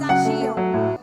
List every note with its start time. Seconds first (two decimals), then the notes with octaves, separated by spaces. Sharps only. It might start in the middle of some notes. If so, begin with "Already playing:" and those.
Already playing: C#3
0.09 F#3 F#5
0.25 A3
0.41 A3
0.57 F#3
0.74 A2